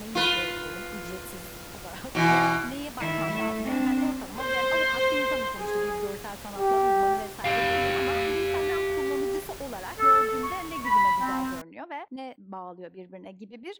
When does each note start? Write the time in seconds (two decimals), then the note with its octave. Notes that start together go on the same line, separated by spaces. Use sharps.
0.15 F4 B4
2.15 B2 E3
3.00 D#3 E4
3.32 A3
3.65 C4 D4
4.39 C5
5.56 G#4
6.58 G4
7.44 G4 F5
9.98 A4
10.43 C#6
10.85 B5
11.20 C4